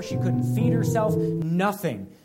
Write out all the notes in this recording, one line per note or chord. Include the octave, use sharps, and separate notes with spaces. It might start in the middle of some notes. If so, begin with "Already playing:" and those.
Already playing: C5
B2
B2
E3 B4
E3 A#4
E3 A4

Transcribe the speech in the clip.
She couldn't feed herself. Nothing.